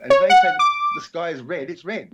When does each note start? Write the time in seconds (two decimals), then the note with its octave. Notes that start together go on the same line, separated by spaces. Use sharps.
0.10 C#5
0.30 F#5
0.59 D6